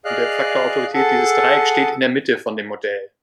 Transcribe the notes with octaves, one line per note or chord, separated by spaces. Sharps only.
G#4 D5 D#5 F5 F6 F#6
G#4 A4 F#5 A5